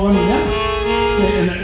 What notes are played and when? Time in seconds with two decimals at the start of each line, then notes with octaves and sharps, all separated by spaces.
0.12 A#3 G#4
0.49 A3 G#4
0.86 A#3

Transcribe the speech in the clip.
running down. And, and,